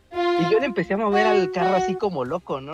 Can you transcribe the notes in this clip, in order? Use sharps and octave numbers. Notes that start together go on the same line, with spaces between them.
F4
F#4
F#4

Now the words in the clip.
Y yo le empecé a mover al carro así como loco, ¿no?